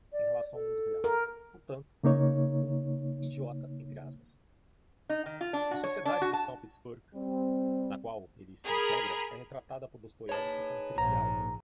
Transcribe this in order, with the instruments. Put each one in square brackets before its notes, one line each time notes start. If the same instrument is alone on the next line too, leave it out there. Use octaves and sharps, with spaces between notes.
[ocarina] D5
A4
[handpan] A#4
[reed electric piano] C#3 A#3 D#4 C#5
[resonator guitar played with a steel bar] D#4
D#3
F4
D4
F#4
C#5
D4
F#4
A5
[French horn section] G3 C4
[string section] G#4 A#4 B5
[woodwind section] D#4 G#4 B4 [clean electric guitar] C#5 A5
[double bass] A#1 [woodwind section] G#2 [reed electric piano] A#5